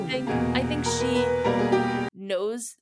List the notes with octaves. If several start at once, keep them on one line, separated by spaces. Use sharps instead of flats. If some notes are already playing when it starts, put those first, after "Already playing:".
Already playing: C#3 G4
E2 B2 A#3 G#4
A#4
B4
B4
B2 G3 A#3 A#4
G#4
G4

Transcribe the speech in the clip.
totally. think, I think she knows